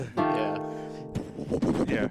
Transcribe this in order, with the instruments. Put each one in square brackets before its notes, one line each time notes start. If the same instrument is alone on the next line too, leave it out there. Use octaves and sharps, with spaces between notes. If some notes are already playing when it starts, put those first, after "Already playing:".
[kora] D#3 A3 F4 G4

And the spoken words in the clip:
Yeah, yeah.